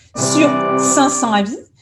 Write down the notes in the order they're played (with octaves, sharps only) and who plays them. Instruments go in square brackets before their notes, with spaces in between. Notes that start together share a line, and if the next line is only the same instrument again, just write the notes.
[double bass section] C3 [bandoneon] E3 G3 [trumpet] D5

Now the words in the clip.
sur 500 avis,